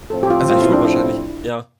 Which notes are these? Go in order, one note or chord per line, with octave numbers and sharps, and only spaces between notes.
A2 F3 C4 A4
G4
F4
F4
E4
D4
E4